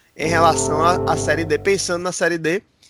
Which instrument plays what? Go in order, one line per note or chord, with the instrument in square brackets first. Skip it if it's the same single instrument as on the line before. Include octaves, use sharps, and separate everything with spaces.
[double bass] G1 [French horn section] C3 A3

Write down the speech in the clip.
em relação à Série D, pensando na Série D,